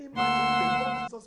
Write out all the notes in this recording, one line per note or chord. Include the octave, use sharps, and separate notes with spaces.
D2 A#3 F#5 C6 E6